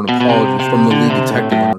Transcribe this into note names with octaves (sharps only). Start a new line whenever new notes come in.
B2
B2
C3
C3
D3
C3
A2
A2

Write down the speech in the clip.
an apology from the lead detective on her